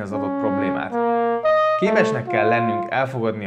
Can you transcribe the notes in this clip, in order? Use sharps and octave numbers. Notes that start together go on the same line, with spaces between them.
C#4
A#3
D#5
A3
F4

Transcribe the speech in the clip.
az adott problémát. Képesnek kell lennünk elfogadni